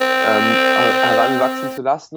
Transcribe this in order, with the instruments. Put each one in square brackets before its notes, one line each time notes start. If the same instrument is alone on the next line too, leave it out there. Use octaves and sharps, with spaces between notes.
[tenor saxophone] C4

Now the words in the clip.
ähm, heranwachsen zu lassen.